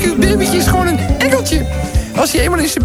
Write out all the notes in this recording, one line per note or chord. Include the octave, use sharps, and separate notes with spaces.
A3
C#3 G#3 C4
F#2
F#2
F#2 C#4
C4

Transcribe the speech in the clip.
uw babytje is gewoon een engeltje. Als hij eenmaal in zijn